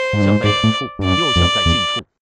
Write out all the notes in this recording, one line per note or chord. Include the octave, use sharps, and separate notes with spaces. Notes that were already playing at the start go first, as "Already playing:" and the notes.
Already playing: C5
G#2
G2
G#2
G#2 D5
A2
G2
F#2 D5
F2
E2